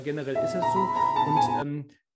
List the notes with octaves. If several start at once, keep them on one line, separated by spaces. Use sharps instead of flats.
E5
A#5
B5
A#5
A5
G#5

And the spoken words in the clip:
generell ist das so. Und ähm,